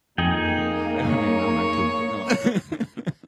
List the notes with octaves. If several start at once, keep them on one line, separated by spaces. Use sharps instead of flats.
F2 A#3 D#4 G#4 G5
C#5